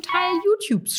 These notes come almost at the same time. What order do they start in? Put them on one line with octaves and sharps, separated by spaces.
C#6 B5 G5